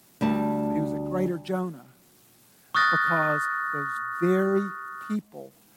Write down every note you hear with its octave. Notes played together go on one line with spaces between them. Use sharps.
D2 G3 A5
C#6 D#6 F6 F#6 A6 A#6